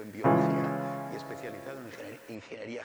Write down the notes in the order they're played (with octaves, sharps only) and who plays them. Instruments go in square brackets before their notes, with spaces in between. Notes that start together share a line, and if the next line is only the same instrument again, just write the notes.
[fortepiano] C#3 E3 F3 G#3